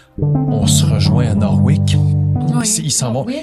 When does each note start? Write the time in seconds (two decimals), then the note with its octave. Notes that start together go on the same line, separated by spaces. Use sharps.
0.18 G2 D3
0.35 C4
0.48 B3
0.61 F#2 D3 A3
0.83 E3
1.05 D3 F#3
1.09 F#2
1.16 D3
1.27 E3
1.37 G3
1.48 G2 D3
1.93 G2 D3
2.35 D3 B3